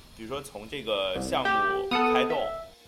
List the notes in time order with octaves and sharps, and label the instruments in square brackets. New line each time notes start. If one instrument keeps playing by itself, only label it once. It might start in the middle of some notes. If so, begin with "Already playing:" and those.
[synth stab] C2
[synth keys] G4
[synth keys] B3 D#6 [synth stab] A4 F#5 F6
[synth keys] E5